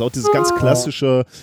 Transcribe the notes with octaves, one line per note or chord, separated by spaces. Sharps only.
G#4
F4
B2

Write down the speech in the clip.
Auch dieses ganz klassische